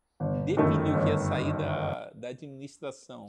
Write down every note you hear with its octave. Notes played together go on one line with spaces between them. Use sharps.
G1
F#2 D#3 A3 E4
G1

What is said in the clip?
definiu que ia sair da, da administração.